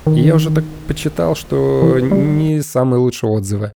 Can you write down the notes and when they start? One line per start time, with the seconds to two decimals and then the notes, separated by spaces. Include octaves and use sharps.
0.07 D#3
1.82 E3
2.12 G3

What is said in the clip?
И я уже так почитал, что не самые лучшие отзывы.